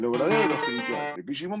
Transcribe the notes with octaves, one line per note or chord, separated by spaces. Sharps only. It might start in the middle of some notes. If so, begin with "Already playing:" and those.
D#3
D3
D3
A#4
C4
D3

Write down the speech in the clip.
lo verdadero es lo espiritual. Shimon